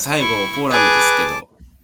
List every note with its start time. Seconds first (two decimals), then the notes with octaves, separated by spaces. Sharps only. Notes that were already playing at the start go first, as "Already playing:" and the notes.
0.19 E4 C#6
0.70 G#4 B4 A5 D6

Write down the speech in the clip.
最後、ポーランドですけど、